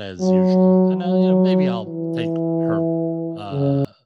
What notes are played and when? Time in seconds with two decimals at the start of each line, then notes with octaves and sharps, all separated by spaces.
0.20 F#3
1.03 F#3
1.86 E3
3.52 C#3